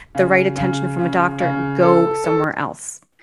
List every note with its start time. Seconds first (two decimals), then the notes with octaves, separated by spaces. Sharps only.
0.15 C#3
0.56 C#3
0.99 C#3
1.40 C#3
1.82 A4
2.24 A4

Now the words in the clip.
the right attention from a doctor go somewhere else.